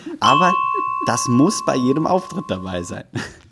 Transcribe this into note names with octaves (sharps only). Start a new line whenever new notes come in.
C6 C#6 E7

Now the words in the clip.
aber das muss bei jedem Auftritt dabei sein.